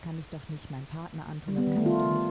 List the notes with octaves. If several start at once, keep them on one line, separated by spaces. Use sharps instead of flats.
G3
B3
D#3
A3
F4